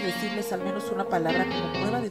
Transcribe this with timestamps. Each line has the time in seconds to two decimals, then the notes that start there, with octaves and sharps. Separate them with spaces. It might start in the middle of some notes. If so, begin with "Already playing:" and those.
Already playing: A#3 C#4
0.14 F3
0.37 A#3
0.60 C#4
0.83 A#3
1.06 A#3
1.29 E2 C4
1.51 E2 C#4
1.74 C3 F#4